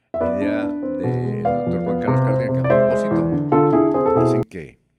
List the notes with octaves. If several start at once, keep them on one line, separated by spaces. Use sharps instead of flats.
E5
B3 B4 D5
D4
D4
C4
B2
G#3
B3 D5 F5
F2
B3
C3
C4
C3
D5
G#3 C5 E5
G#3
E2
D3
D3 F4 A4
D3 E4 G#4
C4 G#4
A4
B2 E4 G#4